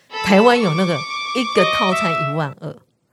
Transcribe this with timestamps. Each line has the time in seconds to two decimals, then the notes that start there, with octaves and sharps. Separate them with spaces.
0.12 A4 B5 E6
0.57 C#6 D6
1.57 D#5
1.92 E5